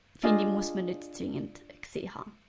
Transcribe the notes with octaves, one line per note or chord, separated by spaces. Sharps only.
D4 F4 G#4 D#5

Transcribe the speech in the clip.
finde ich, muss man nicht zwingend gesehen haben,